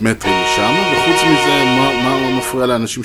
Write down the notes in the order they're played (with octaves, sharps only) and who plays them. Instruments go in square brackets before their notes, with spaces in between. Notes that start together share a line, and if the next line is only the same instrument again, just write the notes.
[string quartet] F#4 A#4 D#5 A#5